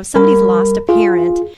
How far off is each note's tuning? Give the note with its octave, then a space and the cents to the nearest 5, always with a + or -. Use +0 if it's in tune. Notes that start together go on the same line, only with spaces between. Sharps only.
G3 +0 A#4 -10 B5 +15
F4 +0 G#4 +0